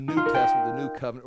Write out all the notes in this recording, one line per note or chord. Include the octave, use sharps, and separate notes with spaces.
D#4
F4
A#4
G5